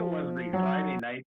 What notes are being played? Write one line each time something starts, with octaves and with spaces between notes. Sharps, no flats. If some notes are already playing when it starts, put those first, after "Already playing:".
Already playing: F3
F#3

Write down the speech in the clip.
it was the Friday night